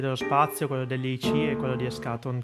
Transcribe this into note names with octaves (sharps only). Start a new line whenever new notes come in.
D4 G4 G#4 A#6 D7
D2 A#2 A3 D#5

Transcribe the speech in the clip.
dello spazio, quello dell'IC e quello di Escaton.